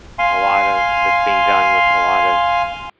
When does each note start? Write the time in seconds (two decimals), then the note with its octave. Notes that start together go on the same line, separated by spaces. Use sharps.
0.19 F5 G#5 C6